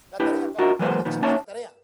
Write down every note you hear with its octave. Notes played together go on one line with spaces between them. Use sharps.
D4 E4 G4 B4
D4 F4 F#4 A#4 D#5 E5
E3 F#3 G#3 A#3 B4 C5
A#2 D#3 F3 B3
A#3 C#4 D#4 C#5 E5 A5